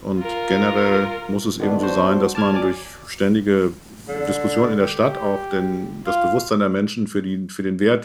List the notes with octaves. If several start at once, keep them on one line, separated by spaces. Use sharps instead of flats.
F4 A#4
D3 D#3 G#3 B3 D4
B3 D4 F#4 C5
A5 D6 F6 G#6
F#3 D5 G#5 D6
D3
G4
F4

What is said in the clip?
Und generell muss es eben so sein, dass man durch ständige Diskussion in der Stadt auch denn das Bewusstsein der Menschen für, die, für den Wert